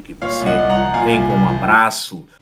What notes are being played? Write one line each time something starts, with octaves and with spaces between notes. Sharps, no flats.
A#2 C#5 F5
C2
D#5 F#5
C2
F#5 A#5
F3
A#2 F5 G#5
C2
C2
F3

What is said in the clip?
que você vem com um abraço,